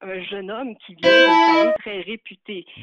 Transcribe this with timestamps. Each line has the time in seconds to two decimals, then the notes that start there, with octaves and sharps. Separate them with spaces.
1.04 E4 C5
1.27 A5
1.54 D#5